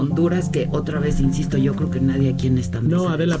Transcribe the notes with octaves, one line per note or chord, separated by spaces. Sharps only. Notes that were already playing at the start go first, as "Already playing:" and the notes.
G2 F3
D3
G2
G2 F3
D3 F3
G2 G3
F2 F3
C3
F2